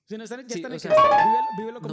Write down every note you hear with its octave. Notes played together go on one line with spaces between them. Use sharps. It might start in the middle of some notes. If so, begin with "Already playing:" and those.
D#5
C#6
D5
G#5
A5